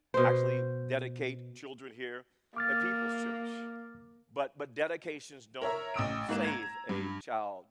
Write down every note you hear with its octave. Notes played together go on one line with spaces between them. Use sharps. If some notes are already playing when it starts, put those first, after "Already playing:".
B2 C5
A#3 D6 F6 A6
A#4 C#5 E5 A#5
A1 D#6 E6 D7
G#2 A#3 E7
A#5 G#6
G2